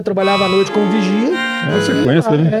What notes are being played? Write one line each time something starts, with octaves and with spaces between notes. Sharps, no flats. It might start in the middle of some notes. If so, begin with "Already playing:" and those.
B5 C#6 D#6 E6
C#4 D4 F4 G#4 A4
A#3 C5 G5 F6 A#6
G#2 F3 E4 G#4 B4 F#6